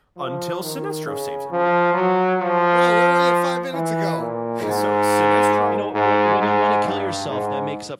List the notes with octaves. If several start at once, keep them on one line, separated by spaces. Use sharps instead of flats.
F3
D#3
C#3
F3
F#3
F3
E3
A#2
G#2
G#2
G#2
G2
G#2